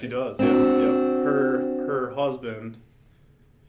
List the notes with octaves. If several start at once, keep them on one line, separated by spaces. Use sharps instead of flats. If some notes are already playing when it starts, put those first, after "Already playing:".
C4 D4 F#4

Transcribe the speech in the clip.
She does, yeah, yep. Her her husband,